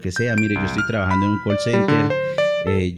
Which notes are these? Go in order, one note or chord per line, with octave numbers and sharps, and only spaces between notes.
G6
D7
C2
F6
B5
D5
G3
D3
C5
D5
A4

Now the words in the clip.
que sea. Mire, yo estoy trabajando en un call center, eh,